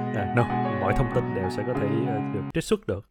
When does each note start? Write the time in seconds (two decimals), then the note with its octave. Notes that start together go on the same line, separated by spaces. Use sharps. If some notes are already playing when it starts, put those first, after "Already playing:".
Already playing: B2 G#3 F#5
0.18 F#5
0.38 G#5
0.50 B2 G#3 F#5
0.65 C#5
0.81 F#5
1.12 B2 F#3
1.43 G#5
1.74 C#3 G#3
2.06 F#5